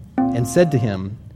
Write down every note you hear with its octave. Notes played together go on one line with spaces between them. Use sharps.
A#2 C4